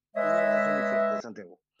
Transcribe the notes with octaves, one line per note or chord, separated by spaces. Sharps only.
G#3 B4 C#5 D#5 E5